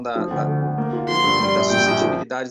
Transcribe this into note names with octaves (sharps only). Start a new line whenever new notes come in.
F3
D2
D3
D2
A#3
F4
F3 C6
G2
G3
A#1
A#2 G5
A#1
F3